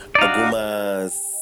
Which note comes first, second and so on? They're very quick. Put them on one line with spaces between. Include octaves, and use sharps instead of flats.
D5 D#4 F5 D4 F#4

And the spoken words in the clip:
algumas